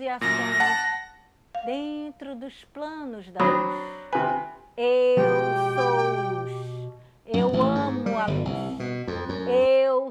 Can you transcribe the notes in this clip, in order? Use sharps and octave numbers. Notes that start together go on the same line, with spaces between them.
F#2 A#2 A#6
F#5 A5
F5
F#3 C4 D4 B5 D#6
C3 B4 G#5
B2 F3 G#3 G4 G5
F#2
A1
G#2
G3
G1
C2
B2
F2
F#2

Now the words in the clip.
e ações dentro dos planos da luz. Eu sou luz, eu amo a luz. Eu